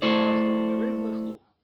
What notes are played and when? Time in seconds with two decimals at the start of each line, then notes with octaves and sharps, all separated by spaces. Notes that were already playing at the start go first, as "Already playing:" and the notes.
0.02 A3 E4 A4 C5 D5